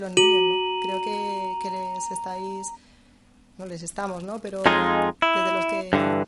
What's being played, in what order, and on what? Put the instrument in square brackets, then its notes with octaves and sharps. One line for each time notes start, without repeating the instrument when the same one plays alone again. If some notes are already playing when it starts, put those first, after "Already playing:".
[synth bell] F#4 [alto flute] A#5 [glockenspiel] D#7 F#7
[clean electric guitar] F2 G#3 D#4 F4 G#4
E4
G2 D3 E3